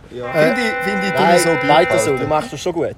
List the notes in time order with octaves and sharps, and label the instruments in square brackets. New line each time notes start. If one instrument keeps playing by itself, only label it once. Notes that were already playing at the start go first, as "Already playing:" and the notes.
[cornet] C4 [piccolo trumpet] B4